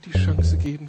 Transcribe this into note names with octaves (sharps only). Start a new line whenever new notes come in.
F#2
E2